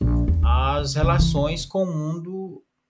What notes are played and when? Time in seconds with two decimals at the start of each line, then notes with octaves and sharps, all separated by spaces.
0.01 A#1
0.28 E2
0.43 D2
0.79 C#3
1.03 C#3
1.19 E3
1.37 F1